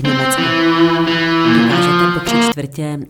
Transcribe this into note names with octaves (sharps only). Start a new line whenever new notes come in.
C4
E3
E3
A#2
F3
A#3